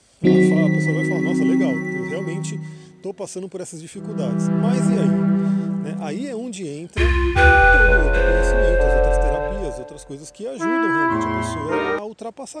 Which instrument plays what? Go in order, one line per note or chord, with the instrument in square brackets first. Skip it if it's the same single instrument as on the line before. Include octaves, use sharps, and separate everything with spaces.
[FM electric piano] D#3 F#3 C4 D#4 F#4 B6
[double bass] E3 G3
[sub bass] C2 [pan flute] F4
[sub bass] D2 [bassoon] G4 [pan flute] B4
[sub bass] F1
[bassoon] C#2
[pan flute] C5
[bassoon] D3
[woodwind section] E4
E2 A2 A3 B5 C6
D4 D#4 G4 A4 A#4